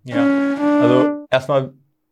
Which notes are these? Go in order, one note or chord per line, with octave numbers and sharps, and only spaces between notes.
C#4
D4